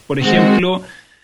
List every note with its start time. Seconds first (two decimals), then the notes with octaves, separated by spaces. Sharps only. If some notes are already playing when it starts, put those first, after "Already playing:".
0.20 D#3 G#3 C4 F#4